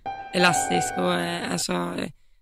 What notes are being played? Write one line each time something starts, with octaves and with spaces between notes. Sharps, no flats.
G5
G5
F#5
G5
F#5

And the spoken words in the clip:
elastisk och eh, alltså